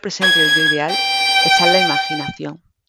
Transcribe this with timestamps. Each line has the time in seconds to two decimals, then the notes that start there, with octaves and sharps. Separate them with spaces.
0.22 G#6
0.90 G5